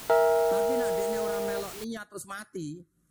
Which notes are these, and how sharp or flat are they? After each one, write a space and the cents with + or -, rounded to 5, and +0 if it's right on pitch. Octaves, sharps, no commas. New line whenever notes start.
A#4 +10 E5 -10 G#5 -40